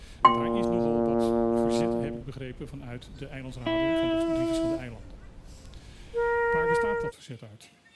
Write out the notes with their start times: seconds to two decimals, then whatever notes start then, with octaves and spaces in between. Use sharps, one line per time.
0.25 A#2 G5 C6
3.66 E4
6.14 A#4